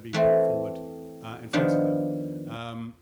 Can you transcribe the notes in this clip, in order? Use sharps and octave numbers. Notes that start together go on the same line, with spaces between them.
E3 A3 C4
D#3 F3 B3 D4